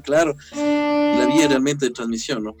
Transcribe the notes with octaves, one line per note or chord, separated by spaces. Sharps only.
D4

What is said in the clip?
claro y la vía realmente de transmisión, ¿no?